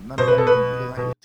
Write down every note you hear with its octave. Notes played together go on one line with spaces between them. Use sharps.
B2 C5
B4
A4
B4
B2